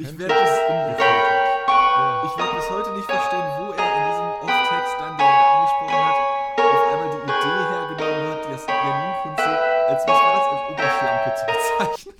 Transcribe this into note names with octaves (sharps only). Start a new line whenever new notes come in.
A#4 E5 G5
A#4 C#5 G5 B5
B4 G5 C#6
A#4 D#5 A#5 D#6
C#5 G#5 D#6
G#4 D#5 A#5 D#6
B4 G5 B5 D#6
C#5 G#5 B5
C#5 G#5 B5
A#4 C#5 G#5
G#4 B4 G5 C#6
D#4 A#4 D#5
C#5 G5 B5
B4 E5 G5
C#5 G#5 C#6
C#5 E5 G5 A#5
A#4 D#5 A#5 D#6